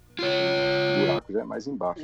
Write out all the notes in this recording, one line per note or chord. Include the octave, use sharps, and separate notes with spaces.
F4 C#5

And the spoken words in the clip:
o buraco já é mais embaixo.